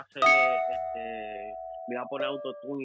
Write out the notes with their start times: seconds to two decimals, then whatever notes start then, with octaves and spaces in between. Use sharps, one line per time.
0.22 E5 F#5 D#6 C#7
2.20 D5